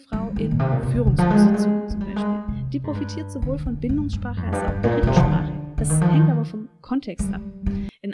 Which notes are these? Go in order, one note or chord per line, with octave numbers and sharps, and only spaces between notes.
G3
D#3
A#2
C3
A#2
C3
C3
D3
F3
G#3
G3
G#3
G#3
G3
G#3
C3
G#2
G2
D3
D3
G2
G2
F2
G2
G2
A#2
A#2
C3
F3
D#3
D3
D3
D#3
F3
D#3
G3
G3